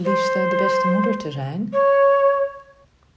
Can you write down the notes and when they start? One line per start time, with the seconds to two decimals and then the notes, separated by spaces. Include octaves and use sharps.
0.04 C5
1.72 C#5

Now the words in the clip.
liefste, de beste moeder te zijn. Ik